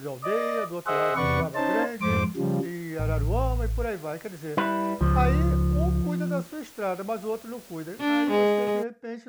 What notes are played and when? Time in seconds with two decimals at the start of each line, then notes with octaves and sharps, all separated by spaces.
0.23 D5 D#5
0.87 G#4 C5 D#5 E5 F#5
1.16 E2 C3 B4 D5 F#5 C#6
1.55 C#4 D#4 C5 A5
2.01 F2 G#2 C5 D6
2.37 C#3 F3 G3
2.99 A1
4.57 G3 E4 B4
5.01 C#2 F3
8.01 D4
8.31 G#3